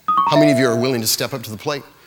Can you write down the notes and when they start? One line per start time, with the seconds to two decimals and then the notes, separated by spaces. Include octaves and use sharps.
0.08 D#6
0.17 C#6
0.27 A#5
0.36 E5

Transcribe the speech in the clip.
How many of you are willing to step up to the plate?